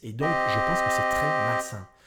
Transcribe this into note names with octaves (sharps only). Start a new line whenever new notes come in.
C4 G4 D#5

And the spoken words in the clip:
Et donc, je pense que c'est très malsain.